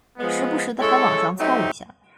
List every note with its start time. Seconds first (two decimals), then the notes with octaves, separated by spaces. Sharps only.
0.17 F3 G#3 B3
0.77 G#3 C#4 E4 A4 C#5
1.37 F#3 A3 C4 D#4 G4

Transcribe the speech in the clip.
时不时的还往上凑一下，